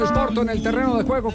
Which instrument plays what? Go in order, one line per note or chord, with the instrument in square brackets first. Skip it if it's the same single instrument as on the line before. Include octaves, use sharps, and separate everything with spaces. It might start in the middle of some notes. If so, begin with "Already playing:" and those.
Already playing: [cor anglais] D4
[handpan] A#3
A3
D4
C4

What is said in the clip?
el Porto en el terreno de juego